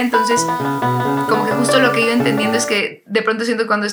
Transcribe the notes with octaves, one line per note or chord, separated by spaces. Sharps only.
B4
B4
E3
B3
C#3
B3
B2 B3
B3
C#3
B3
D3
B3
C#3 D4
D5
D5
D4
C#3 A4
D4
A2
D4